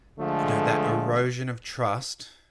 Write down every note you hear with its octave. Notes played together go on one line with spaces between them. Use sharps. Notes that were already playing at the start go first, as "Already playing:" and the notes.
D3 F3 G#3 A3